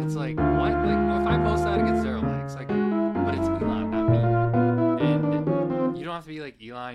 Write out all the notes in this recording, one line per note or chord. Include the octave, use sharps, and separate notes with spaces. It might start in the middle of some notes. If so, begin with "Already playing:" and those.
Already playing: D#3
D2 F4
G#3
D#2
A3
C#3
G#3 F#4
E4
F#2 F4
E4
A3 D#4
E4
A#2
F4
B3 F4
E4
D#3 D4
D4
F3 C#4
C4